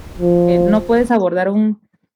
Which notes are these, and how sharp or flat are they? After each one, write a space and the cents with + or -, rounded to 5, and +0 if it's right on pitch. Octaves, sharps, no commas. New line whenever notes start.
F3 +0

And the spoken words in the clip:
eh, no puedes abordar un